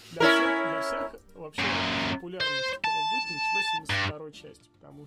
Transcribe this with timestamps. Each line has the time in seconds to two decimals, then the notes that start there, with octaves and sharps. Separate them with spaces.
0.20 C#4 E4 A#4
1.59 F#2 A#2
2.40 C5
2.84 A5
3.90 G2